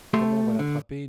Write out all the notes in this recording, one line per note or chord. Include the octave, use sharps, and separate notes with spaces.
A3 G4 A4 E5 C6
D3